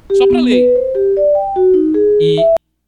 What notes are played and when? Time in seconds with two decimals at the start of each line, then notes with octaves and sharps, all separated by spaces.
0.10 G4
0.30 B3
0.52 B4
0.76 C5
0.95 G4
1.17 D5
1.35 G5
1.56 F#4
1.74 D#4
1.94 G#4
2.38 E5